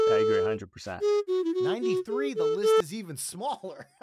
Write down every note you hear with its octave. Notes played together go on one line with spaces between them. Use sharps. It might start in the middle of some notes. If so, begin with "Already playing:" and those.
Already playing: A4
G#4
F#4
E4
F#4
F#4
G#4
A4
A4